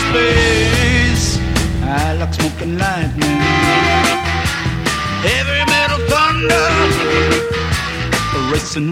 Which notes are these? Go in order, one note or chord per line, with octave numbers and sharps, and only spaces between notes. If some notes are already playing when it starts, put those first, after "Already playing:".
E1 B1 C#3 D4
F4 G5
A#5
A#4
D#6
A#4
G4
A#4